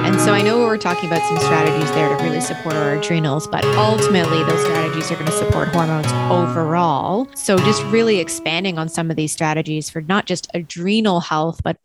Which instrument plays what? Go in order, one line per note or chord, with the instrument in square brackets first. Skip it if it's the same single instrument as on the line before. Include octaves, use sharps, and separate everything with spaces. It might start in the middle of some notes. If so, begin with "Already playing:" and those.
Already playing: [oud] B2 D#3
[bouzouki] G#4
G#4
G#4
G#4
F#4
[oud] C#3 [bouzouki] G#4
[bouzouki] F#4
B3
C#4
B3
A3
G#3
[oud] C#3
B2
C#3
C#3
[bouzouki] F#3
F#3
E3
F#3
G#3
A3
C#4
B3
[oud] B2 [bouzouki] C#4
[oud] C#3 [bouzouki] E4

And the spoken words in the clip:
And so mm. I know we were talking about some strategies there to really support our adrenals, but ultimately those strategies are going to support hormones overall. So just really expanding on some of these strategies for not just adrenal health, but